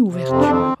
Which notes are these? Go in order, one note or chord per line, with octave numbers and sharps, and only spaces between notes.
C3
F2 C4
D4
F2 C4